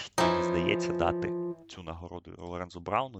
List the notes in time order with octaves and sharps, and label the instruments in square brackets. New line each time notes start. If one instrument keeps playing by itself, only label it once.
[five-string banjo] E3 C#4 D#4 [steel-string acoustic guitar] F3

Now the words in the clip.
мені здається, дати цю нагороду Лорензу Брауну.